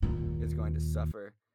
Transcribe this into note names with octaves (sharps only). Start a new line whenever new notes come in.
D#2 A#2